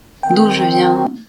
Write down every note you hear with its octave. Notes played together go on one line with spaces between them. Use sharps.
D#3 C4 G5